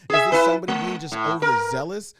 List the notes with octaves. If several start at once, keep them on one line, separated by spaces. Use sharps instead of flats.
G#4 E5
E4 B4
A3
A2
A#4